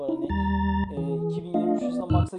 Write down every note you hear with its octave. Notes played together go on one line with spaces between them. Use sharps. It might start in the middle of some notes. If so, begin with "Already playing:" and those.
D#4 E4
D#2 G3 A#5 A6
E3 G#4
A3 D4 F4 D#5 F5
B3 D5
F2 A2 D#3 D#4 E6 F#6